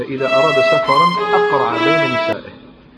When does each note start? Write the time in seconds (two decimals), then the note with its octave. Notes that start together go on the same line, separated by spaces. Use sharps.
0.23 E5
0.86 C6
1.19 G#4
1.73 E4